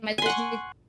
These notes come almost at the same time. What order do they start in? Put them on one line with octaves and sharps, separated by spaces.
G#5 C6 F#5 C#6